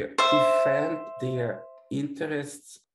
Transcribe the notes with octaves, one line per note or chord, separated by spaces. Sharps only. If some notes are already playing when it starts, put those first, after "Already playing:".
C5 E5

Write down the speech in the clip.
defend their interests